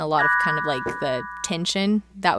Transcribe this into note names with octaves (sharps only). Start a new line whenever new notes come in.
B5 D6 F#6 G#6 A#6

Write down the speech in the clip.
a lot of kind of like the tension that